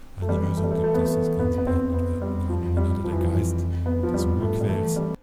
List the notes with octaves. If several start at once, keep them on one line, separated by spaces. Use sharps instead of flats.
A3
E3 G3
A3
G3
A3
A3
B3
A3
G2 B3
F2
B3
F2 C4
E2
F2 B3
G3
F3
G3
F2 F3
E3
F3
B3
F3
E2 G3
F2
G2 A3
A2
G3
E3 A3
E3
G3